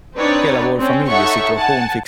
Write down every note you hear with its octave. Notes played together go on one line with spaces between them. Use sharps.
C4 D4 D#4 B4 C#5 D5
C4 C#4
D#4 A4 C#5 E5 F#5 C#6
F#5 G#5 A5